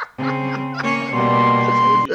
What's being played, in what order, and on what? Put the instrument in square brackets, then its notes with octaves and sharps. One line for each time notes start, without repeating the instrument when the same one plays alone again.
[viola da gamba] C#3 C4
A#3 C#4 C#5
[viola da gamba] B2 G3 A#3 [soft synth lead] C6